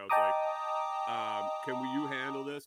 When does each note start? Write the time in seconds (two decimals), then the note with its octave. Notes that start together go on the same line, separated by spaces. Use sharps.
0.10 D#5 G5 A5 A#5 D6 D#6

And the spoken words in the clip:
I was like. Um, can we you handle this?